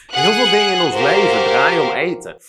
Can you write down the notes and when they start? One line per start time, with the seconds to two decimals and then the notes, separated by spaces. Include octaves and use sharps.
0.13 G#4 F#5 F#6
0.93 F#4 G4 A#4 C5 F5